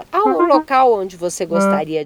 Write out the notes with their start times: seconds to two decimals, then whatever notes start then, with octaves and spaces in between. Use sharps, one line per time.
0.26 C4
0.39 F4
0.53 D#4
1.50 G3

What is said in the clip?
ao local onde você gostaria